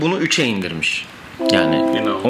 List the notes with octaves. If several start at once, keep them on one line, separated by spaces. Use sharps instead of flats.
C4 E4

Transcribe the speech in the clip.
bunu 3'e indirmiş. Yani o.